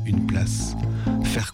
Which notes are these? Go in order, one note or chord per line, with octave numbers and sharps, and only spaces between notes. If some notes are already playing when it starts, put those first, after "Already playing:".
Already playing: A2
A1 A3 C4
A2
A1
A2
A1 A3 C4